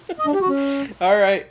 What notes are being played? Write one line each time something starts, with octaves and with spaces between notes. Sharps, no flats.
D#5
D4
G4
F#4
C#4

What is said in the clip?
All right.